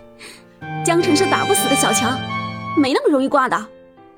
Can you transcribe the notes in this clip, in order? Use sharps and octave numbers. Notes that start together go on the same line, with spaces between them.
D#3 G5
A2 A#3 G4 C5 G5
D#2 G#3 D5
F2 A2
C#6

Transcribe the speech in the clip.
江城是打不死的小强，没那么容易挂的。